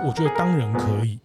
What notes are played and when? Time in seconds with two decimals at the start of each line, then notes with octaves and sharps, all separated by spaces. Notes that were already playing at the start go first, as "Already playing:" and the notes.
Already playing: F2 F#5
0.17 A#4
0.25 G#4
0.35 A#4
0.73 A#2 G#3 B3